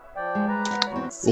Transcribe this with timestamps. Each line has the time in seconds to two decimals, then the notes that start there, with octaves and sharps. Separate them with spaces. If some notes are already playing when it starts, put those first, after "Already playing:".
0.16 F3 D5 G5
0.35 G#3
0.48 B4 A#5
0.71 F#5
0.91 E2 C4 F#4